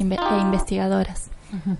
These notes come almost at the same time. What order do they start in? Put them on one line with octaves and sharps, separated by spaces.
F4 D#4 G4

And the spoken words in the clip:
e investigadoras.